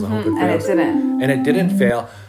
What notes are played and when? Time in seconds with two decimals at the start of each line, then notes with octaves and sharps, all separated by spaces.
0.23 E4
0.33 D4
0.43 A4
0.53 B4
0.64 C5
0.73 E4
0.84 D4
0.94 C4
1.36 C4
1.45 B3
1.57 F3
1.66 G3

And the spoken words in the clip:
Mm-hmm. I hope it fails. And it didn't. And it didn't fail